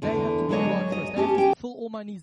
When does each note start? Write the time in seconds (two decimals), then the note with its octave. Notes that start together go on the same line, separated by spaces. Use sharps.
0.02 E2 D3
0.49 F#3 G#3 D4 C5 C#5 D#5
0.92 D#5
1.16 C#4 G4 A5
1.38 G5